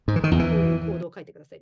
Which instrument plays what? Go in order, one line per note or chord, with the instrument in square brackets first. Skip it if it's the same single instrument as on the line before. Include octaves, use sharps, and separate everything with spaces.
[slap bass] G#2
E3
D#3
E2
E3